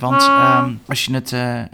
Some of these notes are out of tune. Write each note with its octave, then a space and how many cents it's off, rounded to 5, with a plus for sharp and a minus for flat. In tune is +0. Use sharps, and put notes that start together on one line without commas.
C#4 +0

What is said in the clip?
Want um, als je het,